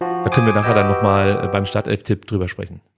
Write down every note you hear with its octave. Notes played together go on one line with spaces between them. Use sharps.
F3 F4 F#4
G5 G#5 C6 D6 D#6
F#4 G4 B4 D#5 G5 E6